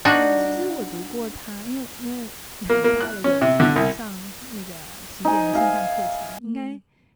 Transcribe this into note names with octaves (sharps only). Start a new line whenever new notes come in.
D4 D#4 F#4
A#3
A#3
F#6
C#4
C3
D3
C2
D#4 G#5
E5 F5 G#5